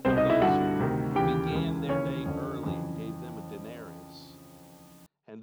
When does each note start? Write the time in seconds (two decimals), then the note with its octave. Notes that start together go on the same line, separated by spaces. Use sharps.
0.05 C2 B2 C4 C5
0.17 D#4 D#5
0.30 E4 E5
0.42 G2 D3 F#4 F#5
0.79 D2 C3 D#3
1.15 D#2 C#3 E3 G4 G5
1.52 C#2 C#3 E3
1.89 D#2 C#3 E3 C#4 C#5
2.26 F2 D3
2.63 F2 C#3 E3